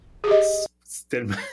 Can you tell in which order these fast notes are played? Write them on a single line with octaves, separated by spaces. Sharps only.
G#4 G4 D#5